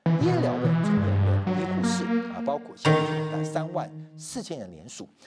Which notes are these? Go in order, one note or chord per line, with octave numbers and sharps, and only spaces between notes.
E3
B2
E3
G#3
G2
F#3
A#3
D#3 A#5